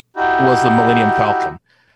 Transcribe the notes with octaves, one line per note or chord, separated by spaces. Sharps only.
D#4 E4 F#4 G4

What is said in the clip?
was the Millennium Falcon,